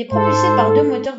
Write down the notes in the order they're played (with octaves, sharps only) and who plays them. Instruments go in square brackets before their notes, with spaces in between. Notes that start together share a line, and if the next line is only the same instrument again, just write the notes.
[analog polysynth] G#2 A4 [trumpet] C5